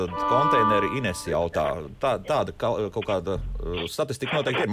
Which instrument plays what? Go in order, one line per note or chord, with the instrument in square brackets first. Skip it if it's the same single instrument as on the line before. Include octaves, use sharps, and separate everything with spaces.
[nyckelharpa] D4 B4
[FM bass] F1